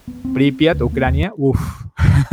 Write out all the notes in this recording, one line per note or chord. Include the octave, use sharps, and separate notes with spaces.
B3
C4
D2
A#3
E2